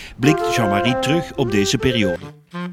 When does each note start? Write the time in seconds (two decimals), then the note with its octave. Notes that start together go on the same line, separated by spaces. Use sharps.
0.24 F4 G4
0.40 A4
0.55 C5
0.87 C4
1.36 F4
1.48 G4
1.79 A4
1.89 C5
2.00 C5